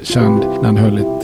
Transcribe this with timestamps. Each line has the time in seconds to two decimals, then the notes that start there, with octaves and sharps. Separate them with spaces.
0.10 F4
0.20 C3 G3 C4 E4 G4 B4
0.36 E4 G4
0.84 B2 G3 C4 F4
0.99 E4 G4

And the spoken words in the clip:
känd när han höll ett